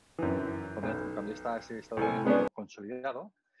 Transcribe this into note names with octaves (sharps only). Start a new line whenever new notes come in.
F#2 E3
B1
C2 A4 G#5
G#3 B3 C#4 D4